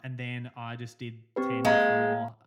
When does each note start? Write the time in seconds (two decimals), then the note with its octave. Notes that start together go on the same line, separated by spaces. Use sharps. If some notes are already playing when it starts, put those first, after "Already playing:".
1.36 C4 G4 B4
1.65 G#3 A#3 F5 A#5